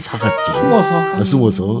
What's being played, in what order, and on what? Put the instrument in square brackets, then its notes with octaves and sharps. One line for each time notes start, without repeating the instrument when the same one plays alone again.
[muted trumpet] A#4 [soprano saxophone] C#5
[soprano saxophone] D#5
[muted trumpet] G4 [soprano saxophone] B4